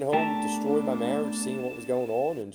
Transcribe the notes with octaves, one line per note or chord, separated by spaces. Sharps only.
A3 B3 D4 F4 G4 A#4 G5 A5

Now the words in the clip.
home destroyed my marriage, seeing what was going on, and